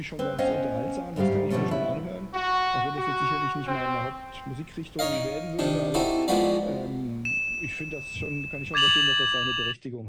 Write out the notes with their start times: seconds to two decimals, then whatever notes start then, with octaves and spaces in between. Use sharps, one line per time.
0.19 C4 B4
0.38 B3 C#4 C5 D#5 F5 G5
1.16 D2 G#2 G3 G4 F5
1.50 B2 D3 F3 F#3 A3 C#4
1.68 B3 E4
2.34 F#4
2.96 F#4
3.66 C4
4.99 D#4 C#5 D#5 F5
5.59 C3 D#3 D4
5.94 C4 D#4 E4 F#4 G4 A4
6.28 F3 G#3 A#3 B3 F#4 D5
7.25 E7
8.74 D6 G#6 A6 F7 F#7